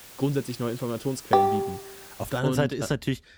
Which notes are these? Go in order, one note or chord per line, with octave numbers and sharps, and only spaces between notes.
G4